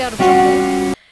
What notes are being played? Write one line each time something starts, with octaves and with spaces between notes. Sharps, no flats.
G3 C#4 F4 F#4 F#5